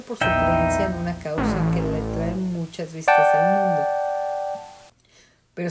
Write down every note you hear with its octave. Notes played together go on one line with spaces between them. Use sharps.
A#1 E2 D#4 E5 G5
A1
D5 F#5 G5 A5